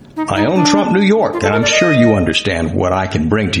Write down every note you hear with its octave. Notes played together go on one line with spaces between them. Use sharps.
D#4
D#4
D4
F4
A4
A#4
D5
D#5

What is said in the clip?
I own Trump New York and I'm sure you understand what I can bring to